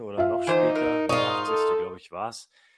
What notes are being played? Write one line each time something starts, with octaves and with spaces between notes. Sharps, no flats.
F4 E5 F5
E3 D#4 C5
A#4
G#2 D#4 F4 C#6
A4